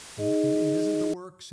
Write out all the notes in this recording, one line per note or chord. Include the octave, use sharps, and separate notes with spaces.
D#4 G#4 D#5